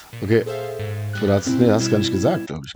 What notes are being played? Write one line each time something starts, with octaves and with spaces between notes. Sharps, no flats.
A#2
G#4 A4 C5 E5 F5
G#2
F2 G3 F#6
C4 E4
B2 G3 E4 G#6 E7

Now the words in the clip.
Okay. Oder hast du es nee, hast gar nicht gesagt, glaube ich.